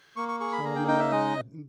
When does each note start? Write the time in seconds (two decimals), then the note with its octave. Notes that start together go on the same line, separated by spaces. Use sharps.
0.16 A#3 C#6
0.28 C#6
0.40 G#4 C#6
0.52 B5
0.64 A#3 A#5
0.76 G5
0.88 D#4 G5
0.99 E5
1.11 G#3 D#5